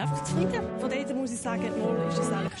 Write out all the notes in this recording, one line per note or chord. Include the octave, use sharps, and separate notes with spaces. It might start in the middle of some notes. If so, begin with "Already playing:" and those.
Already playing: D3
C#4
F#3 D4
B3
A3
A3
B3
C#4
F#3 C#4
D4
C#4
E3 B3
C#4
A3
B3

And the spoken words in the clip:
einfach zufrieden. Von dort muss ich sagen, mal ist es eigentlich